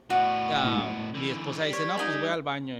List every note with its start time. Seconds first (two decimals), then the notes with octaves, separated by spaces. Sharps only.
0.10 A2 B3 F#4 D5
1.14 D3 E3
1.59 G3
1.73 C#5
1.98 D#4 D#5 G#5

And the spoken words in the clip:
Ah, Mi esposa dice, no, pues voy al baño.